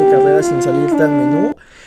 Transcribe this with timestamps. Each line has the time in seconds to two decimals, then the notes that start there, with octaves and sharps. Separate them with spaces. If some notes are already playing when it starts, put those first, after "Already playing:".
Already playing: G4
0.42 F4
0.94 D4